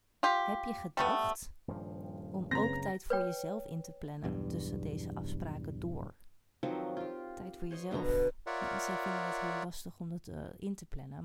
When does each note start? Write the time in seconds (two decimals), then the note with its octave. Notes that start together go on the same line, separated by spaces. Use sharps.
0.23 F4 G4
0.97 G3 A3 B3
1.68 D#1 G2 F3
2.51 F#1 A2 C#3 C4 B4 A#5 A#6
3.10 B4 C#5 G5
4.24 B1 E2 G2
6.63 D#3 F3 F#3 C4
6.97 F4 G4
7.71 C5 C#5 D#5
7.91 B2 D3 B3 A#5
8.47 F4 A#4 C#5 D5 E5 F#5